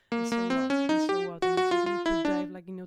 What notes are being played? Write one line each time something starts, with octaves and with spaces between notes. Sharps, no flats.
A#3
A#3
C4
C#4
D#4
G4
F#4
F#4
F4
F4
E4
D4